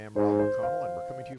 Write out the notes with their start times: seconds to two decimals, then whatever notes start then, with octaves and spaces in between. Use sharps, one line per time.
0.16 G#2 C5
0.39 C5
0.63 F5